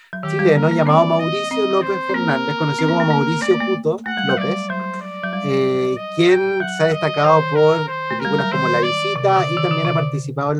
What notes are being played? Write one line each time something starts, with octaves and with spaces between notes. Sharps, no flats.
F#3
D#3 G4
G3
A#3 A#4
A#3
C4 D5
D#5
C4 D#5
C5
C4
A#3 A#4
C4
A#3
A3
A#3
A3 D5
A#3
A3
A3 F#5
G3
F#3
G3 D5
F#3 C5
D5
F#3
G3
D#5
G5
F#3 F#5
D#5
D#3 C5
A#4
C5
A3
G3 A#4
F#3
D#3 C5
D5
C3 D5
D3
D#3
D3
C3
D3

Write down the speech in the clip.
chileno llamado Mauricio López Fernández, conocido como Mauricio Cuto López, eh, quien se ha destacado por películas como La Visita y también ha participado en